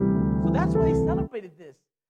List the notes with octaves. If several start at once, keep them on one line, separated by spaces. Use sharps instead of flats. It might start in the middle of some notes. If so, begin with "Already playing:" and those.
Already playing: D2 C3 E3 G3 G4
D2
E3
C2 A4
A3